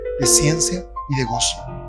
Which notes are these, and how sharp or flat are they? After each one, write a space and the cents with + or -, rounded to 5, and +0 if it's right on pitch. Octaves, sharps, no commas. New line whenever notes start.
A#3 -45 F4 +0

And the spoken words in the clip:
de ciencia y de gozo.